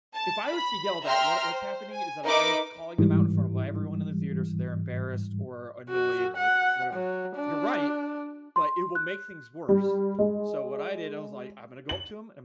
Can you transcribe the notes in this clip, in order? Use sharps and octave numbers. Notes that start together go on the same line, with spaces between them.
A5
B5
E5 G5 A#5 C6 F6
C5
G#5
D#4 A#4 B4 E5 D6
G#2 E3 G3
F#4
F#5
F#3
D4
C6
F#6
G3
G#3
F#7